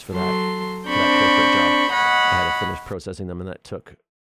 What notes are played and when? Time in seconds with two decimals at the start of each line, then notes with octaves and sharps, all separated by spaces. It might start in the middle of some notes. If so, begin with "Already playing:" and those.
0.11 F#3 A4 C6
0.88 C4 D4 B5 C#6 G6
1.92 C#5 D#5 F#5 B5